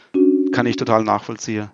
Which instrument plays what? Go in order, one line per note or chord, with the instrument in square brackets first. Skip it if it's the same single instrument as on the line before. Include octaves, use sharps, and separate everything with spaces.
[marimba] C#4 D4 F#4